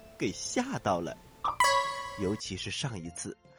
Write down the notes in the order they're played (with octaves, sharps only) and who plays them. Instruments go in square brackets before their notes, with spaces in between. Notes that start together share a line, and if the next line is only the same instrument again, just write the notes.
[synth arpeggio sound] C#5 B5